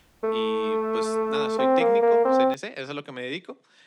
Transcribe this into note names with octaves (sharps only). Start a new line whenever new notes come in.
A3
C4
A#3
A#3
C4